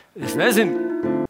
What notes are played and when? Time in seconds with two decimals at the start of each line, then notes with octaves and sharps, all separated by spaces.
0.22 F3 A#3 D4 E4
0.35 F4
0.48 F4
0.63 F4
0.75 E4
0.90 D#4
1.03 D3 F3 A3 C4 F4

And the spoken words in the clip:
es nezinu.